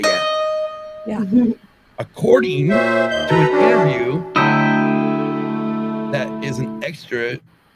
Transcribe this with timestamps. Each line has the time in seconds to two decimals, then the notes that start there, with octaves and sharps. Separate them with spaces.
0.03 D#5
2.26 F#4
2.69 A#2 C5 C#5 E5
3.10 D#2 D#5 G6
3.29 F#4 A4 B4 A#5
3.51 E3 C#4 D4
4.36 D3 F#3 A3 E4 D#5 E5 G5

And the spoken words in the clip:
yeah. Yeah. According to an interview that is an extra